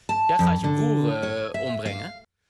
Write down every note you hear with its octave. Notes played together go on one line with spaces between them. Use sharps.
A5
F2
D3
C#5
E5
F5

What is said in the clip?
jij gaat je broer eh, ombrengen.